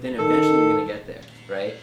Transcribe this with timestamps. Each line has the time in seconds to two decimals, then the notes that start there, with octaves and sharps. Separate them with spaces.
0.19 D#3 A4